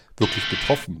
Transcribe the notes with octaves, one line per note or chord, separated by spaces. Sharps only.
A3 F4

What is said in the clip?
wirklich getroffen.